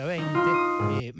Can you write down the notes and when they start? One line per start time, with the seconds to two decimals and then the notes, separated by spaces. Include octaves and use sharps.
0.18 D#4
0.35 F4
0.54 D#6
0.79 G#2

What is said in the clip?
a 20 eh,